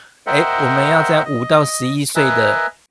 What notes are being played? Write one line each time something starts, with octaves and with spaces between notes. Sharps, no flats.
A#4 C5 D#5 E5 F#5 G5
D#5
A#4 B4 D#5 E5 G#5